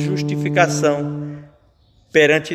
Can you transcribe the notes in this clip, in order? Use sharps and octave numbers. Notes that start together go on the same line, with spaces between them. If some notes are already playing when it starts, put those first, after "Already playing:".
Already playing: D3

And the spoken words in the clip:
justificação perante